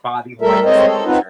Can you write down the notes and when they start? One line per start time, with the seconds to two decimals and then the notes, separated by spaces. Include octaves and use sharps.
0.42 G3 A3 A4 A#4 E5
0.65 G#3 C4 C5 C#5 D#5
0.86 A4
1.05 B3 C4 D#4 F4 B4